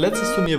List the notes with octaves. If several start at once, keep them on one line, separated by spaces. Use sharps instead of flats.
A#2 F3 A#4 D#5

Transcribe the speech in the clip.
letztes. Turnier